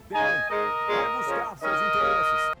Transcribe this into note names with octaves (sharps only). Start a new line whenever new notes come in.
C#3 G#3 D#4 D#5 G#5
G#2 G#3 D#4 A#4 D#5
A#2 G#3 C#4
C#3 F3 C#4
D#3 C#4 A#4 D#5
C#3 A#3 C#4